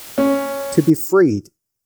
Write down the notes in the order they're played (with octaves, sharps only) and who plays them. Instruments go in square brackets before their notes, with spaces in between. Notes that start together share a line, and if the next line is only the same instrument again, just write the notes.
[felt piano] C#4